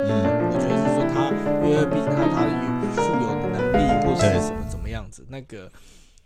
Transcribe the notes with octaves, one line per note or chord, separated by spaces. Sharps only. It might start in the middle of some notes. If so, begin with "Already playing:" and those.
Already playing: C#4
A3
A#2 D4
F3
C3 C#4
A3
C3 D4
E3 E4
D3 E4
G#3
D3 D4
F3
C#3 C#4
A3 C#4
C#3 D4
E4
F3 D#4
B2 E4
B3
B2
G#3
D3 A#4
A#3
D3
F#3
B3 B4
G#3 F5
D3 F5
F3
D3 E5
A3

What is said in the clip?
嗯我觉得是说他，因为毕竟他他有富有的能力或是什么怎么样子，那个